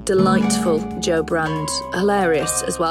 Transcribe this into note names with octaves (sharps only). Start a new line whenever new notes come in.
D3 G3 A3 B4 D5
G#4 D5 F#5
C#5 B5 C6
F#5
C5 D#5 D6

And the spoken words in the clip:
delightful Jo Brand, hilarious as well.